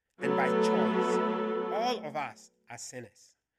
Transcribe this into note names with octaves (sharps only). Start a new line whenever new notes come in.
F#3 A3 B3 A4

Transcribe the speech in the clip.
and by choice, all of us are sinners,